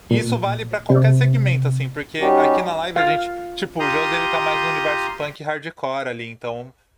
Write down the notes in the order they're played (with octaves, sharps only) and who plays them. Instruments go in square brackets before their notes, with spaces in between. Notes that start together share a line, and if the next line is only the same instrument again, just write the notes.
[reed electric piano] A#2
C3
[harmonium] G3 C#4 D#4 F#4 G4
[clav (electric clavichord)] F4 [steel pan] F5
[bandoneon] F4 G4 A#5 C6 D#6 G6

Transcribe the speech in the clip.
E isso vale pra qualquer segmento, assim, porque aqui na live a gente. Tipo, o José ele tá mais no universo punk hardcore ali, então.